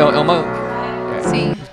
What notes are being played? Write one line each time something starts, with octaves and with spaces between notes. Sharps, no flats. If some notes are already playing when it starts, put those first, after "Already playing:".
Already playing: B1 B2 F#3 A3 F6
D2 D3 F3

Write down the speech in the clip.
é uma. Sim.